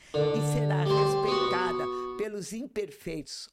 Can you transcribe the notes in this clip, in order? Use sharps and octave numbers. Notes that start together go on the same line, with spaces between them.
D3
G3 C5
B3 F#4